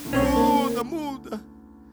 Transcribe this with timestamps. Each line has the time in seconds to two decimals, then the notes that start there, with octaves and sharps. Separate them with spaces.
0.13 B1 C4 C#4 C#5
0.36 A#3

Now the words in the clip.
muda, muda.